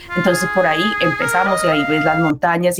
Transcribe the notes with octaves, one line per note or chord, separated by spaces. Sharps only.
F4
G#4
A#4
D#5
F5